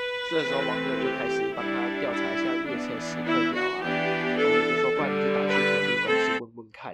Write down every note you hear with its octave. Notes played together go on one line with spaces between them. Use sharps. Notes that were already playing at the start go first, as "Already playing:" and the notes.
Already playing: B4
E3 A3 C4
G4
G3 D4 E4
E4
E3 B3 D4
E4
F#4
E3 B3 D4 G4
A4
D3 G3 D4
B4
A3 C4 A4